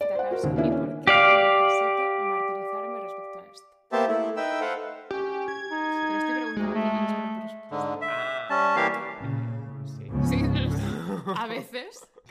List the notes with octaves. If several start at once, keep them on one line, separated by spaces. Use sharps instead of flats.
D5
C5 F#5
F#4 A#4 C5
D#2 C#3
A#3 B3 C#4 D4 E4
C#4
G4 D5 F5
A#3 B3 G4 C5 E5 A5
A3 E4
D#4 B4 E5 G5 E6
A4 B4 C5 F5 F#5
C#4 G4
G#6
D#4
D2 G#3
A3
G#2 D3
E5
G3 C#4 A5
E3 G3 A#3 G4 F5
A#2 C#3
A2
C#2 G#2 C#3 F3 B3 C#4